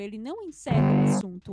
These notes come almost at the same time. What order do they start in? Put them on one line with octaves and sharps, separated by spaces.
E3 D3 B3 G3